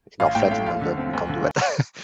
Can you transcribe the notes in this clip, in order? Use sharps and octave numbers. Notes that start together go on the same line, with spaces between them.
A1 F5
A2 G5
A3 F5
D#2 F5
D3
C4
D2
D3